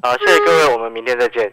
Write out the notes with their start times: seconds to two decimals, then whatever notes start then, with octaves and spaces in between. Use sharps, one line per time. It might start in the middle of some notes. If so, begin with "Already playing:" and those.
0.21 G#4